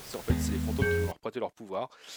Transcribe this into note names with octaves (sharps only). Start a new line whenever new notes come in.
D#2 G#3 B3
F2 G#4 G6 C#7